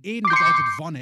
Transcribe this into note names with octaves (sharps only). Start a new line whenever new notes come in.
C6 D6 G6 C7 C#7